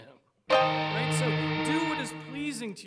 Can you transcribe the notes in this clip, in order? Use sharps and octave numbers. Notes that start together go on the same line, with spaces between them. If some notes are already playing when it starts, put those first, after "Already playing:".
D#3 A4 A#4 C5 D#5 G5